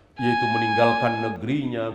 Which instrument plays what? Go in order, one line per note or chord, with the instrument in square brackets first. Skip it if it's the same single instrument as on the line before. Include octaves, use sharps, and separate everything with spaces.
[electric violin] G#5